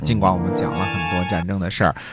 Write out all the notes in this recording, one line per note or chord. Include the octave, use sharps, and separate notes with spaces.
D3 E3 A#3
G#5 A5 C#6 F6